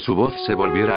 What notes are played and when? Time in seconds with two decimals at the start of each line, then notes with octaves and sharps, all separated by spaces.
0.23 F#4
0.61 G#4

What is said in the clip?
su voz se volviera